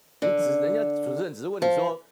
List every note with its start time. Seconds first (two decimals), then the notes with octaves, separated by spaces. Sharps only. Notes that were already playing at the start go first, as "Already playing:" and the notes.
0.22 D3
1.62 F3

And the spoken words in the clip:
你只人家主持人只是问你说。